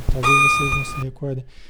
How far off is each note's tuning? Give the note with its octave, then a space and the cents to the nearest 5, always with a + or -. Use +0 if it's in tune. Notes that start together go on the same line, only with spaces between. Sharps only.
D#6 -35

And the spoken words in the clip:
Talvez vocês não se recordem.